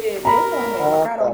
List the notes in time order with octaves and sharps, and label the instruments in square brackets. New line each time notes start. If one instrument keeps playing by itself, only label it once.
[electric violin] A#4 [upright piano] A#5 B5